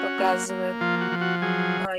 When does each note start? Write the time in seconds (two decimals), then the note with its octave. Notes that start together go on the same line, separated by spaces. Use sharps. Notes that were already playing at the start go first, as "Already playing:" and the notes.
Already playing: C#4 F#4
0.19 A#3
0.49 A#3
0.81 F3 F4
1.01 F#4
1.12 F3
1.21 F#4
1.42 F#3 G#4